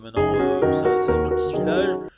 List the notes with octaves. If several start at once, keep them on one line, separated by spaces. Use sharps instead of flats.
F#1 D#4 G#4
G#4
C#4 F#4
F#2 D#3 F#4 A#4
F#4 A#4
D#2 F#4 A#4
F#4 A#4
D#3 F#3 G#4 A#4
D#4 G#4
C#4 F#4